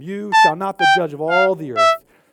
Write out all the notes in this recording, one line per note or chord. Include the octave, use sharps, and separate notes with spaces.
A5
G5
F5
E5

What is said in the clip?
you. Shall not the judge of all the earth